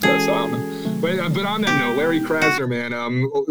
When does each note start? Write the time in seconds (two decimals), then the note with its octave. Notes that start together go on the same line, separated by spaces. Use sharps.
0.03 E3 G#3 C#4 F#4 G#4 A4
0.85 C3 D#3 F#3 A3
1.67 C#2 B2 G#3 B3 G4
2.42 F#4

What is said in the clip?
though, so I don't know. But uh, but on that note, Larry Krasner, man, um,